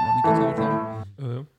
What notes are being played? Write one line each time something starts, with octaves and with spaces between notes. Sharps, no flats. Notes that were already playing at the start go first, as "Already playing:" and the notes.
Already playing: A5
E3 A3
A2